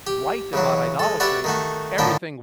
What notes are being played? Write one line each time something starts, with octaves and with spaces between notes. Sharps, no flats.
G4
C#3 E3 F#3
G#3 A4
F#4 G4 B4 D5 E5
D#3 A3 F#4
A2 D3 D#3 F3 E4 G5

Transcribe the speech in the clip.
write about idolatry, everything